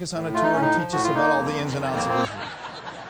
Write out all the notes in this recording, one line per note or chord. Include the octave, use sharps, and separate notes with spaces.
A2
A3 F4
D#4
A2 C#4
D#4
F3
A2 F#4
F4
A#3 D#4
F2
D#3
F2
A#3 C4
C4